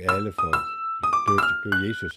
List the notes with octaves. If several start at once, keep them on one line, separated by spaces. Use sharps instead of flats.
E6
D#6
E6
D#6
D6
D6
E6
F6
F#6